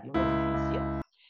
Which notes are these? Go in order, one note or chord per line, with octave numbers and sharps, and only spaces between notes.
C#2 E4
C#2